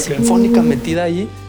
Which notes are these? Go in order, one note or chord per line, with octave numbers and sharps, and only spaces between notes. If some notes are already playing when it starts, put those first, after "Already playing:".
A#3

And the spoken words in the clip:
sinfónica metida ahí.